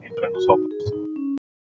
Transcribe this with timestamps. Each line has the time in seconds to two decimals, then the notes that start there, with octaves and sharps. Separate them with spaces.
0.10 A#4
0.35 F#4
0.47 D#4
0.71 G#4
0.92 D#4
1.16 C#4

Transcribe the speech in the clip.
entre nosotros.